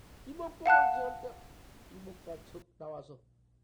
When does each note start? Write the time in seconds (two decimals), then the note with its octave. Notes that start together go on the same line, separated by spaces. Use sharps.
0.66 F5 F#5 A5 F#6